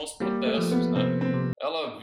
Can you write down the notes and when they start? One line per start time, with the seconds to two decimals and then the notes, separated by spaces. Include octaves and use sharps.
0.20 G3 A#3
0.45 A3
0.58 F3
0.71 B3
0.96 C3 C4
1.21 C4
1.34 C3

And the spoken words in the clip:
aos protestos, né? Ela,